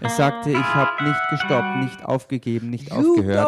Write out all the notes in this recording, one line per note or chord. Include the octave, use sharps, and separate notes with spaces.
A#3
E4 F4 G#4
E5 F#5
G3 F#4 F#5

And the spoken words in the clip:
er sagte, ich habe nicht gestoppt, nicht aufgegeben, nicht You aufgehört.